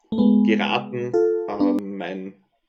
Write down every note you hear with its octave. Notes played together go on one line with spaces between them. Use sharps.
A3
G#3 B3
F4 A4
B3 D4